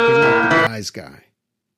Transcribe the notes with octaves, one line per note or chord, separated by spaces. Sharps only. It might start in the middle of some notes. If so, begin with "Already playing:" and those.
Already playing: A#3
A2
E3